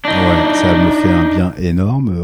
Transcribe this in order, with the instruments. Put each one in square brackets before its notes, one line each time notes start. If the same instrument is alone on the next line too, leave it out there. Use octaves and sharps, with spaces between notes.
[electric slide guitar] D4 D#4